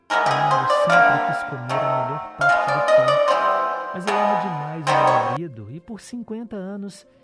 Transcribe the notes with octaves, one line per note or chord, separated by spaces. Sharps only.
E3 G#3 B3 A#4
G4
G#4
C5
D5
D3 G3 A#3 F5
D#3 F#3 A3
F5
B2 G#3 B3
D5
D#5
D5
E3 G3 B3 C5
B2 G#3 B3
D#3 G3 B3 C5
C#5